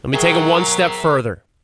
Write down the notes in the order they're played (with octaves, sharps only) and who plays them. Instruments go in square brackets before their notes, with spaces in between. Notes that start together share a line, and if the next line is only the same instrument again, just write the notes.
[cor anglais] F#3 [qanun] G#4 [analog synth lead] A#4 [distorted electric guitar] E5 G5